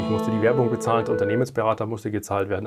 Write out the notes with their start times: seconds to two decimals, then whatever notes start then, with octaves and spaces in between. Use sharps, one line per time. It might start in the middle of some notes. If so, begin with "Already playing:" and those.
Already playing: E3 A3
0.09 A4
0.75 A4
0.84 B4
0.93 A4
1.08 B4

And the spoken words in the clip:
Ich musste die Werbung bezahlen, der Unternehmensberater musste gezahlt werden.